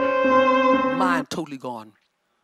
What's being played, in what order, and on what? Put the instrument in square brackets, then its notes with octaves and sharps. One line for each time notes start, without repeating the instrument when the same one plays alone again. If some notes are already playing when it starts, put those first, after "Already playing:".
Already playing: [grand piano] C#4 [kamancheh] C5
[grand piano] C4
C#4
C4